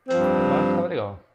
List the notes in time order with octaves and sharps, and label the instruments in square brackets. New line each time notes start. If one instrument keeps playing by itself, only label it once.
[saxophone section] G2 F3 C4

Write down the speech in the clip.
Eu acho que estava legal.